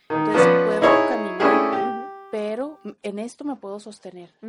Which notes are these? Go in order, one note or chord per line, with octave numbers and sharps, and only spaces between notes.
D#3
F3 B3 C#4 B4 D5
D#4 E4 G#4 C#5
A3 C#4 D4 E4 G4 G#4
G4